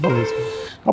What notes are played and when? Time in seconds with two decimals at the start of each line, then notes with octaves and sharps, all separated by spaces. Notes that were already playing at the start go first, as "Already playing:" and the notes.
0.04 C5
0.10 A#4
0.15 A4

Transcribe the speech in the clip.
powiedzmy? Na